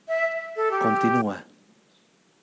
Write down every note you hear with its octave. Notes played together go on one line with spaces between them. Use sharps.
E5
A4
G4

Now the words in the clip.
continúa.